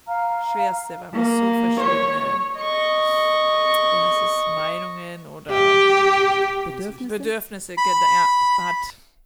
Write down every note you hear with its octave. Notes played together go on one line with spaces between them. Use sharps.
F5 A#5 F6
A#3
C#5
D#5 C#6
G4
B5